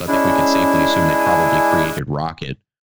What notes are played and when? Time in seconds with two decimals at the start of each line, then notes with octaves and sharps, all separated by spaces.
0.07 G#3 C#4 D4 E4
1.13 G#5